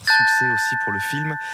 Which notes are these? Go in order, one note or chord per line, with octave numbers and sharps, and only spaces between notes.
A5 F#6 G6 A6